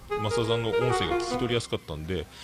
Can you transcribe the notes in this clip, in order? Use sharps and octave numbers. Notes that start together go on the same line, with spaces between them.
G#4
A#4
A#4
A#4
G#4
F#4
F4
B3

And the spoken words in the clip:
増田さんの音声が聞き取りやすかったんで